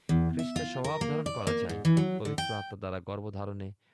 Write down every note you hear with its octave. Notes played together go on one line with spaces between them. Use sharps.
E2
E5
F4
A#4
A#3
D5
A#3
G#2
E3
F#3
D3
G5